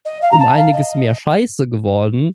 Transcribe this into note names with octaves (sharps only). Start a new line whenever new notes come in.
D#5
F5
A#5
A5
F5
D#5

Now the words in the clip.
um einiges mehr Scheiße geworden.